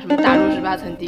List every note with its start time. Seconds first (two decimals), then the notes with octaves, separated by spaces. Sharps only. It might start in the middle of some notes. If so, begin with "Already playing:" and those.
0.10 D4
0.18 D#4
0.26 C4
0.34 D#4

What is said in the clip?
什么打入十八层地狱？